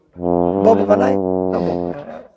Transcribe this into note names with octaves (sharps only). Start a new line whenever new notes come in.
F2
G2
G2
F#2
F2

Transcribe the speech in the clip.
בוב הבנאי? לא בוב.